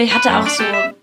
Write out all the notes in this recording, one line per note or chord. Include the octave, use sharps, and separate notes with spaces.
B4
F#2 A3
D4 D5
G4 A4
E5